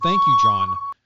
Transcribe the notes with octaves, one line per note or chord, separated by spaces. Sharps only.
C#6